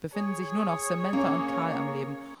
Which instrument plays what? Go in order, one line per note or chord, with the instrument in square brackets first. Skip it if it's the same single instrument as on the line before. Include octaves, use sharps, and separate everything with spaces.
[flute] G#4 [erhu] C#5
[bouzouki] A#3 [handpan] C#4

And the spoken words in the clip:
befinden sich nur noch Samantha und Karl am Leben